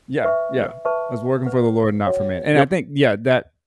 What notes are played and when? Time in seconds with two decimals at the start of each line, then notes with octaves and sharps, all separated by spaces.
0.24 B4 E5 G#5 C#6
0.85 B4 E5 A5 C#6
1.46 B4 F#5 C#6
2.06 C#4 F#4 C#5 F#5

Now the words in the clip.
Yeah, yeah. Yeah. I was working for the Lord, not for man. And I think, yeah, that